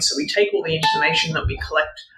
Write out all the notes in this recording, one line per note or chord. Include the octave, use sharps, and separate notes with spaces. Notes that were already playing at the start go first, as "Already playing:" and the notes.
A5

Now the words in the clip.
So we take all the information that we collect